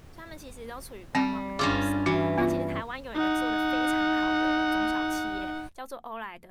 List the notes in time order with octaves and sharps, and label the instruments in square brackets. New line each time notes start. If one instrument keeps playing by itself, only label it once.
[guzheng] G3 [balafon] C4
[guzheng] G2 C#4 F4 [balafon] G#4 D6
[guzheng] E3 [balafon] F#4
[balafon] B3 F4
[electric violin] D#4 F#5